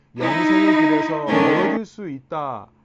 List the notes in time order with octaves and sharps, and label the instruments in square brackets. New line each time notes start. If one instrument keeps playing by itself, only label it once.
[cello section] D#4 E4
D#3 A3 C#4 D4